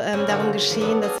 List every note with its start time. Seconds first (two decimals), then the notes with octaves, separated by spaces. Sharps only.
0.13 A2 G3 C4 C#4
0.28 D3 G#3 A#3 C4 F4 F#4
0.40 C#3
0.69 E3 F3 A#3
0.81 F#3 A3 B3 D4
1.03 D4 G#4 A4 D#5 F5